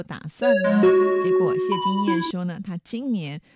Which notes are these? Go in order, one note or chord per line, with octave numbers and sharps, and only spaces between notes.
C#5
G#3
F#4
B5
E4